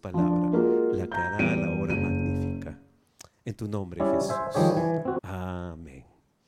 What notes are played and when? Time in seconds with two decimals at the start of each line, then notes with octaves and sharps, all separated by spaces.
0.14 F3 D4
0.52 G#3 A#3 F4 F#4 G#4
1.12 A#5 G6
1.39 E2 G3 D7 D#7
1.90 F#1 D#7
4.00 G3 C#4 E4 C#5 D5
4.29 C5 E5 G#5
4.55 D#3 F3 G3 G4 G#4 C#5
4.77 E3 G#5
5.05 C4 F#4